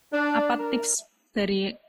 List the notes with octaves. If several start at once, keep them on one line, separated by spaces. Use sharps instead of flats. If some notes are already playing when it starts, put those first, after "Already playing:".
D4
A#4